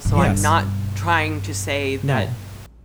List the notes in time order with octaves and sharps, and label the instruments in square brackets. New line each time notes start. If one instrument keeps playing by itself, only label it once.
[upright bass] G2 B2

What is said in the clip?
So Yes. I'm not trying to say No. that